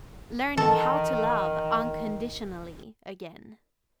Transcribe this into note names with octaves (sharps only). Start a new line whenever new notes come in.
D#3 E3 A4